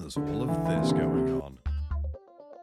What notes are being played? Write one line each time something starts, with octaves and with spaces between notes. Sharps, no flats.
D3
E3
E3
A#2
C3
D3
C3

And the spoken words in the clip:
there's all of this going on.